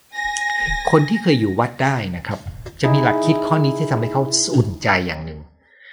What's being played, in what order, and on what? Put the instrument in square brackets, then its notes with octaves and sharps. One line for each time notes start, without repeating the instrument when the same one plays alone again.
[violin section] G#5 A#6
[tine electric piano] D#4 E4 G#4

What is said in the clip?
คนที่เคยอยู่วัดได้นะครับจะมีหลักคิดข้อนี้ที่ทำให้เขาอุ่นใจอย่างหนึ่ง